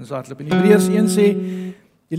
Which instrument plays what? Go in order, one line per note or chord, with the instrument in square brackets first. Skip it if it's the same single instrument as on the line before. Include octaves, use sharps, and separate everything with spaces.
[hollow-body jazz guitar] F#3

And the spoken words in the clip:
ons hardloop. En Hebreërs 1 sê die